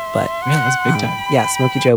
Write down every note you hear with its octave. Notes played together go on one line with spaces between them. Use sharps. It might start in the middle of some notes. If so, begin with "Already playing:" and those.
Already playing: E5 C6
F#5
G5 B5